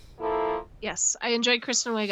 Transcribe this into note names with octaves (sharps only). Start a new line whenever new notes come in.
F3 A#3 E4 A4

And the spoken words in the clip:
Yes, I enjoyed Kristen Wiig.